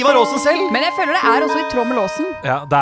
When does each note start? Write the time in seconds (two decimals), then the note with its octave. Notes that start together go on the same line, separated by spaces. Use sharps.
0.08 D4 D5 G#5 C6
1.23 C#4 A4
1.49 D#5 A#5 B5 G6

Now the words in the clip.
Ivar Aasen selv? Men jeg føler det er også i tråd med låsen. Ja, Det